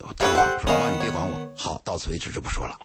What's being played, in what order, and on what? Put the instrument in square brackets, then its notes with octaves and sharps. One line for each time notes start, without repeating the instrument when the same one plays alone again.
[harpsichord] G3 A4 [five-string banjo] B4 C#5 F5
[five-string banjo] C5 F#5
[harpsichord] D#3 B3 [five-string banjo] C#4 D#5 F5
[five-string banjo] C#5